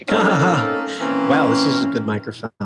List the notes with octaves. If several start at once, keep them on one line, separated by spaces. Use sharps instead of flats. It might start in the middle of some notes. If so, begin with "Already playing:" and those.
A3 A#3 C4 C#4 D#4 A4
E3 A#3 C4 C#4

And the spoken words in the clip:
a comment. wow, this is a good microphone.